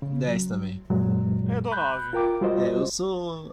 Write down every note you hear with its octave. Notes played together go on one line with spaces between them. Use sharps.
C#3
F#3
F#2 A#2 F#3 G#3
B5 F#6 G6
F4 A#4 G5 D6
G3 F4 F#4 C5 D#5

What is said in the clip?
10 também. É, eu dou 9. É, eu sou.